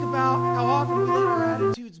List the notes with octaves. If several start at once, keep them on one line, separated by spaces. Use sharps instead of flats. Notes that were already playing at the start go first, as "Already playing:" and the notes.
Already playing: B2 F4
F4
G4
F4
G4
F4
A2 E4
G4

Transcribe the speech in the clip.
about how often we let our attitudes